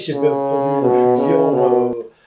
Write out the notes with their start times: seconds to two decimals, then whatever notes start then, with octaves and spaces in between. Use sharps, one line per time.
0.13 C#3
0.82 B2
1.18 C#3
1.52 B2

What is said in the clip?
s'est produit une fusion euh,